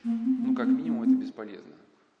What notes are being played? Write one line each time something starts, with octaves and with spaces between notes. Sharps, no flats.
A#3
C4
A#3
C4
A#3
C4
A#3
C4